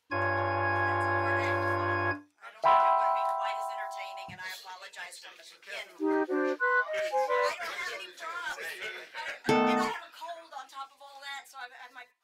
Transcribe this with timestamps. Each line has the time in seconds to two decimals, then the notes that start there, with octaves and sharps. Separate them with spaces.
0.11 G2 F4 C#5 G#5 G#6
2.64 E5 F#5 G5 B5 C6 E6
6.00 D#4 G4
6.29 D4 F#4 C5
6.60 B4 C6 F#6
6.85 D#5
7.12 C5 G#5
7.28 B4 D5 C6
9.49 D#3 A3 B3 A4